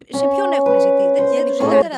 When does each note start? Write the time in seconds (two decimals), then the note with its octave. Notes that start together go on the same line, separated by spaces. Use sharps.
0.13 C#4
0.66 B4
1.19 C5
1.60 A2 C#4 G#4 C#5